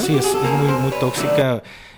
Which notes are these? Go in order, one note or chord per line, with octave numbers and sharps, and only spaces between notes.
F#4
G4
G#4
A4
C#3 F3 A#3 G#4 A#4
A#4 C5
B4 C#5
D#3 F#3 A3 D4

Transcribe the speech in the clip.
Sí, es, es muy, muy tóxica.